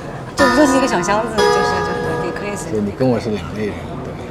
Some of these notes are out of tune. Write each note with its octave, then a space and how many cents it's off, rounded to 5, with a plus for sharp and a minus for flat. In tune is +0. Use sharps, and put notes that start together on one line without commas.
B3 +0 F4 +0 A5 +40
B3 -40 G#4 +0